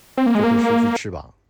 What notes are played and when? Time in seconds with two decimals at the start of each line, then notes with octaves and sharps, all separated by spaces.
0.18 C4
0.26 A#3
0.35 G#3
0.44 A#3